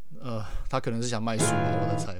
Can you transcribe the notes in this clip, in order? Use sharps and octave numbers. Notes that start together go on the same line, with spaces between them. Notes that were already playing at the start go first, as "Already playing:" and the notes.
A2 D#3 E3 D#4 F4 G#4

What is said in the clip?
呃，他可能是想卖书吧，我在猜。